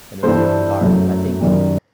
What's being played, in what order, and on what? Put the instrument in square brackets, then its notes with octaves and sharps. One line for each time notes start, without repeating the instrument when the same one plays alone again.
[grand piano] G2 E3 G3 A4 C5
F#2 F#3 A3
F#2 D#3 G3